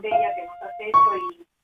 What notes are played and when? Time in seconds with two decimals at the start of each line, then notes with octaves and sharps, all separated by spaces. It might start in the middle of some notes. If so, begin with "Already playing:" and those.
0.11 F5
0.94 C#6